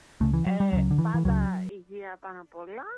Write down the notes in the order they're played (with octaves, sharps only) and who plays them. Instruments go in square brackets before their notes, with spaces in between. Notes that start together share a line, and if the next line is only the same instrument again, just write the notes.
[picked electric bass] C#2 C#3 A3
E3
F#3
G3
C#2 C#3 F#3
D3
E3
E3
C#2 C#3 F#3